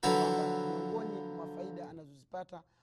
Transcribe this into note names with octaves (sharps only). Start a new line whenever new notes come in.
D3 F3 F#3 E4 F#4 B4